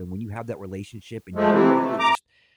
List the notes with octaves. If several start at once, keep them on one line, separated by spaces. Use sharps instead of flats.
F3 G#3 A3
C3 E3
A3
A#5 D6